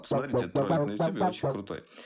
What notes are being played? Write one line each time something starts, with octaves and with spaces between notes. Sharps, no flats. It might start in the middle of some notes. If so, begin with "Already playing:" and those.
C#3
B2
C#3
E3
D3
E3
F#3
C#3